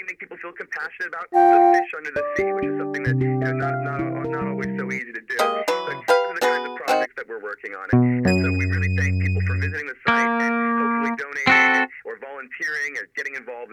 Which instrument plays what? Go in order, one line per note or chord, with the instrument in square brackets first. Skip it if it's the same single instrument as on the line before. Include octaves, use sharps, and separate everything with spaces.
[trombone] F4 [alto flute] G5
[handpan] D5
G4
D4
C3
G4
E5
F5
E4
A#4
G3
G3
[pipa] G#3 A#3 G4 D#5
E3 F#3 B4
G4 B4 F5
B3 F#4 G#4 B4
D#3 C4 F#4
[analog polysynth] B2
F#2 D#7
[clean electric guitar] A#3
C4 F#4 A4